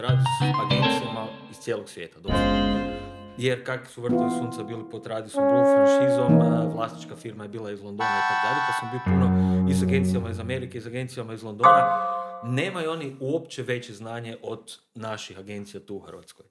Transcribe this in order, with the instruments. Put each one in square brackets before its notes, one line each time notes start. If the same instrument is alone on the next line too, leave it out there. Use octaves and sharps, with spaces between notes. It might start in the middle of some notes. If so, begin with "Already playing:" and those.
[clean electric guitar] C3
A#5
C#3 B3 D4 D#4
C6
C#2 C#3 G#3 B4 D5
A3 C4 A4 A#4 C#5 A5
[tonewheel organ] F#1 B3 [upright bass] F#2 D3 [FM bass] G#3 [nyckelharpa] F4 C5
[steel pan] B3 E4 F4
[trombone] C#4
[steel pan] E3 A#3 D#4
[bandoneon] F#5 G5 A5 B5 C#6 E6
[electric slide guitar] F#2
[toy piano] C5 F5 C6 D6 D#6